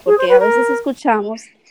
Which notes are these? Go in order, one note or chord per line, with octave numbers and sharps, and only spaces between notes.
G#4
C5
B4
A#4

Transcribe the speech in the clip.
Porque a veces escuchamos,